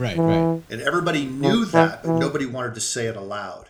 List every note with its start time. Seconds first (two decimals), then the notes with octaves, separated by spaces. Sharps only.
0.16 E3
1.42 C#3
1.74 E3
2.05 E3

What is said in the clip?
Right. Right. And everybody knew that, but nobody wanted to say it aloud.